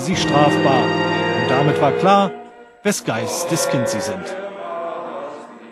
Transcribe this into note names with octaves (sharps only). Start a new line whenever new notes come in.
G#2 E3 F3 D#4 G4 A#5
G#4
C#3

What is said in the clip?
sich strafbar. Und damit war klar, wes Geistes Kind sie sind.